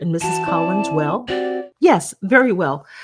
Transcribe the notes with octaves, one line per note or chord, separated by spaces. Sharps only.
E3 F#4 A5
C4 E4 D5
C4 F#4 G4 D5